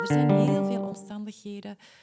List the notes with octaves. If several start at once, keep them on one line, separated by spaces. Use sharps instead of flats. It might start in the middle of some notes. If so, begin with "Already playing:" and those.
Already playing: A#4
D3
G3
G3